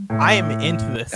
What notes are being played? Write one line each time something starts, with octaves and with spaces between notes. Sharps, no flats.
A2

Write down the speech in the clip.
I am into this.